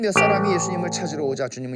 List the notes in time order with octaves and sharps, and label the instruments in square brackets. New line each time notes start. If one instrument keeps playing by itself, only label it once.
[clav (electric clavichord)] A1 G4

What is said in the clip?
몇 사람이 예수님을 찾으러 오자 주님은